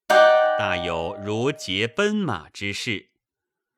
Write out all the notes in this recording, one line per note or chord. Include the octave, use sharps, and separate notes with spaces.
D#4 D5 F#5 G5